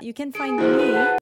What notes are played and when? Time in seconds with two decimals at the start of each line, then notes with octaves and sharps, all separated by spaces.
0.35 G#4 D7
0.58 G#2 E3 E4 F#4 C5
0.79 B4
0.94 F#5 A5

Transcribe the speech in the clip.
you can find me